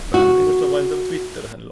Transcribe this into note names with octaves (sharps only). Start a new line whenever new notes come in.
F#4